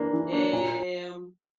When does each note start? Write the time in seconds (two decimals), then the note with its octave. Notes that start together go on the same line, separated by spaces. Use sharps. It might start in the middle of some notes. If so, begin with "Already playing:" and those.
Already playing: E3 A#3 D4
0.13 E3
0.32 A#3 D4
0.53 A#2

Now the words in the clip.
É...